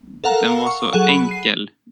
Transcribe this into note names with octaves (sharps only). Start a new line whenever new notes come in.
A4 A#4 F5 F#5 A#5
C#6
F#3 G#4 A4 F#5
B5
C7 D#7